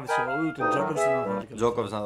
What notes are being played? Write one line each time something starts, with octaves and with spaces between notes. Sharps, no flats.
A#4 D#5 G5 G#5 B5
F5
D2 G2 D#4 G5 D#6
A2 D3 D#3 F#3
B3 G#4 E5
G2 G3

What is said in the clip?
δεις εδώ ούτε Τζόκοβιτ ούτε Ναδάλ. και όλα Τζόκοβιτ αυτά.